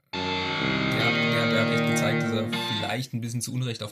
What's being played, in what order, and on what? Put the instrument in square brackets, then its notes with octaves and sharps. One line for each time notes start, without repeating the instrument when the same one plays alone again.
[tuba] F#2 [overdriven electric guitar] D#3 A5
[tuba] C2
[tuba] A#2 [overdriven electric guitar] D#3
[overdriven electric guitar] F3 A5